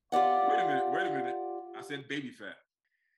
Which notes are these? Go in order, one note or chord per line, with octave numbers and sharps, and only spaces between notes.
F4 G4 D5 F#5